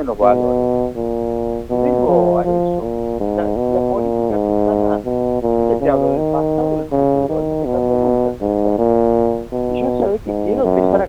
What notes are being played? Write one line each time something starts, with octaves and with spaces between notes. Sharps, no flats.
B2
A#2
B2
F3
F3
A#2
G#2
B2
A#2
G#2
B2
A#2
C#3
D#3
C#3
D#3
B2
G#2
A#2
B2
G#2
F#2